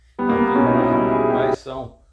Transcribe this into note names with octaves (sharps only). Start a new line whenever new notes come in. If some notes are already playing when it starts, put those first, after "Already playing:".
G3 B3
A#3
B3
B2 C#4
D#4
E4
G3 E4
G#4
B2 G4